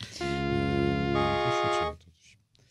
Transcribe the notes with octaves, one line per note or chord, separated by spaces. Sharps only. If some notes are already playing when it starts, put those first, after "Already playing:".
C#2 F4
G#4 D#5 C#6